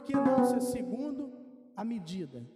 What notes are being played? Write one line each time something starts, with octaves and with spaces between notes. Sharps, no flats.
C#4
C4
B3